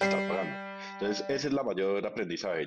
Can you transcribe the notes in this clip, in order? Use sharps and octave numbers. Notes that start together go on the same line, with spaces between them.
G3 C7